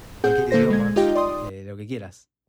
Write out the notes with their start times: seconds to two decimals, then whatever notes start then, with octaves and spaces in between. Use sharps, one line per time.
0.24 C4 G#4 F#5 G6
0.51 D3 A#3 A4 C5 A#6
0.70 G#3 G#6
0.96 D#4 F4 G4 D#5 G5
1.15 D5 C6 D#6